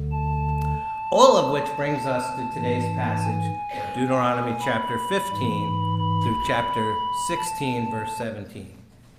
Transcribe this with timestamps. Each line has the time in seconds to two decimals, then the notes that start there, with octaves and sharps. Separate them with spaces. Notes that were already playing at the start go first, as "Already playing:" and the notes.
Already playing: D2 D3
0.11 A5
1.85 A5
2.53 G#2 E3
3.23 G#5
4.61 B5
5.30 G#2 E3
5.99 B5
7.36 A5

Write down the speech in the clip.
All of which brings us to today's passage, Deuteronomy chapter 15 through chapter 16, verse 17.